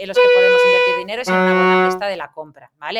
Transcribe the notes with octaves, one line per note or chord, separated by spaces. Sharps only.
B4
F#3